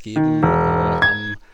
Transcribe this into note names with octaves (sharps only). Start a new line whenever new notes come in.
D#3
E1
G#6